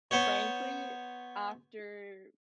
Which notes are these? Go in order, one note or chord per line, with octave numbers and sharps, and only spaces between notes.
B3 C5 C#5